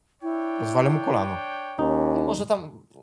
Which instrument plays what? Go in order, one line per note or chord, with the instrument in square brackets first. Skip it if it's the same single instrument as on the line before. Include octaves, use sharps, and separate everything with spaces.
[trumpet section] D4 C#5 G5 [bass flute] E4
[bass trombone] D#2 [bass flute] C#4 [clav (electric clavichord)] D#4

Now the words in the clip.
Rozwalę mu kolano. No może tam